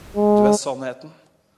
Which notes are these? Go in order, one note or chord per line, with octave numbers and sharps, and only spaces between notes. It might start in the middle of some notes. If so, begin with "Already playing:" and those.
G#3